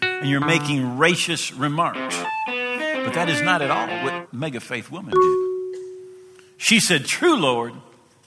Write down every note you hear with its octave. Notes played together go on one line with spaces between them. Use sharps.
F#4
D3
C3
F2
A5
B3
D#4
C4
B2
D4
E3
F3
F#4 C#6